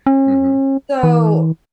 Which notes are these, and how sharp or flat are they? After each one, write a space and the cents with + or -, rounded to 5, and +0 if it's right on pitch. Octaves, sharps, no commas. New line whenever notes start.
C#4 -40
E3 -40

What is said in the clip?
Mm-hmm. So